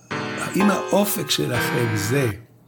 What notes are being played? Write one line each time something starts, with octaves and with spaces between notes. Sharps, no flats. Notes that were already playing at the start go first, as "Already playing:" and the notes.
G#2 B2 D3
F#4 G#4 C5 G#5 A5 C6
C2 E3 A#4 G6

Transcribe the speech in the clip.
אם האופק שלכם זה